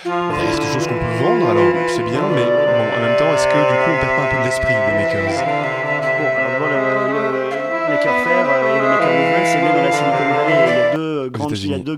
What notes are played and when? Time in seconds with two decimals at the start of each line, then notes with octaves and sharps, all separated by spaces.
0.05 F3 F4
0.30 D3
0.43 E4
0.55 D3
0.79 E3 F4
1.43 F3
1.54 E3
1.73 E3
2.10 D3
2.28 B2 D5
2.57 D3
2.66 C3
3.78 E5
4.53 C3
4.71 C3
4.89 E3
5.08 E3
5.27 E3 F5 G5
5.37 C3
5.45 D3
5.64 C3 E5
5.83 D3
6.01 C3 E5
6.38 C3
6.76 G#3
6.94 G#3
7.08 G#3
7.13 A3
7.32 C4
7.51 F5
7.54 E5
7.69 E4
7.88 D4
8.06 B3
8.25 B3
8.43 C4
8.62 A3
8.80 G#3
8.99 E3 F5
9.62 F3
9.74 E3
9.92 D3
10.11 C3
10.30 D3
10.48 E3 E5
10.67 D5